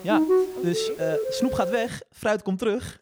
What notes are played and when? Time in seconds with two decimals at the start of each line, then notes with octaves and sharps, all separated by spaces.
0.10 D#4
0.28 F#4
0.73 A4
1.00 C5
1.12 A4
1.24 C5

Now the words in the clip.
Ja, Oké. dus eh, snoep gaat weg, fruit komt terug.